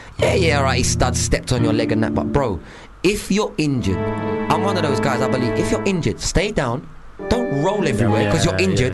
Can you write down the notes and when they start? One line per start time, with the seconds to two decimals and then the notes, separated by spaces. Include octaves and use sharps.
0.19 E2 A#2 C#4
1.57 A2 F3 D4
3.76 G#2 A3 E4
7.19 G3 D5
7.71 D#3 G#3 A#3
8.08 G#3 C4 B4 D#5 G#5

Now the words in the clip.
Yeah, yeah, all right. He studs stepped on your leg and that, but bro, if you're injured, Hmm. I'm one of those guys. I believe if you're injured, stay down. Don't roll everywhere because yeah, you're injured.